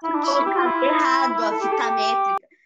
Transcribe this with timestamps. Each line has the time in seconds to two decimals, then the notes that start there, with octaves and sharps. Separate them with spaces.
0.03 E4
0.15 D4
0.24 E4
0.34 E4
0.46 G4
0.56 F4
0.67 E4
1.29 E4
1.40 E4
1.51 A4
1.61 G4
1.72 A4
1.82 G4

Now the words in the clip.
contigo. colocado errado a fita métrica.